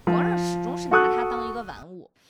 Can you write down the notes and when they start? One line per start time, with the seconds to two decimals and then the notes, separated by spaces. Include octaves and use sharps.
0.07 F3
0.91 F#4 A4 C#6 D#6 F#6